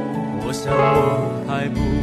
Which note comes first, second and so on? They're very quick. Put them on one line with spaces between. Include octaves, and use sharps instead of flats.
A4 C#5 C5 G#4 E5